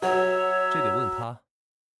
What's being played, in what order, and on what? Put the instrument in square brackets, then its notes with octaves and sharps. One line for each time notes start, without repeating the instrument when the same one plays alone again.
[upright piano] F#3 [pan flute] C#5 [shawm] E5